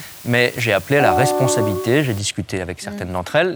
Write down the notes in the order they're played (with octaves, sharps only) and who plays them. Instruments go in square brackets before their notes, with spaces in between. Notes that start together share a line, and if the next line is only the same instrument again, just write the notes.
[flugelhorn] D4 [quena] F#4 [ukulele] F#5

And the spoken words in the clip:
Mais j'ai appelé à la responsabilité, j'ai discuté avec certaines d'entre elles.